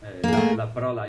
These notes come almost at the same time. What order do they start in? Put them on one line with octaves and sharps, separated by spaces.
A#3 G#4 A#4 A3